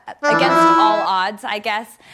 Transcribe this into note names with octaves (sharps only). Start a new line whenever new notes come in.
D4
E3
F3
E4